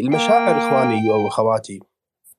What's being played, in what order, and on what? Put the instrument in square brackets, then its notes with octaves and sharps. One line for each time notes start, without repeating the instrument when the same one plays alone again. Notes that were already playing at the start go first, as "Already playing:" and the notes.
[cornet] A#3 [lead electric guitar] G5